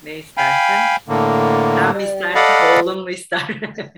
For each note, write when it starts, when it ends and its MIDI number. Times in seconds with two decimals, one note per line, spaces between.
0.37 0.96 77
0.37 0.96 79
0.37 0.96 80
0.37 0.96 83
1.08 1.91 45
1.08 1.91 50
1.08 1.91 58
2.35 2.80 69
2.35 2.80 74
2.35 2.80 75
2.35 2.80 77
2.35 2.80 78
2.35 2.80 83